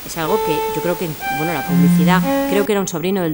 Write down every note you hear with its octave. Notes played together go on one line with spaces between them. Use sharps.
A4
G5
F3
C#4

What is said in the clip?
Es algo que yo creo que, bueno, la publicidad, creo que era un sobrino del